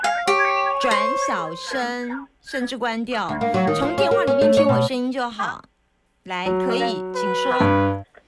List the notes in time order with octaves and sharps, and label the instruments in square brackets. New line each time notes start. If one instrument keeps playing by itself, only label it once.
[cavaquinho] F5
[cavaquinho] G4 [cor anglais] C#5
[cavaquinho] C5
[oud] D2
A#3
F#3
D#3
F3
C#4
A#3
C#4
A3
C#5
B2
[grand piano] F#3
[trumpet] B4
[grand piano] G2